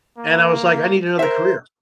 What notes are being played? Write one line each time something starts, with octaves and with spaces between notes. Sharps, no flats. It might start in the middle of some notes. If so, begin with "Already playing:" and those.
A#3
A#4 C5 E5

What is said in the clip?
and I was like, I need another career.